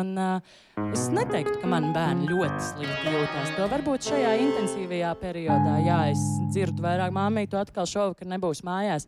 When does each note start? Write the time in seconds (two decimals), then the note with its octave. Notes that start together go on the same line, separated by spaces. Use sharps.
0.77 G#2
0.95 B2
1.18 C#2
1.30 G#4
1.46 G#4
1.66 B3
1.83 G#5
2.06 F3
2.28 G6
2.43 G1
2.84 C#3 G#3 A3 C#4
3.06 D#3 F#4 G4 A#4 D#5
3.66 A#1 C4
4.05 C3 A3
5.47 G#2 D3 G#5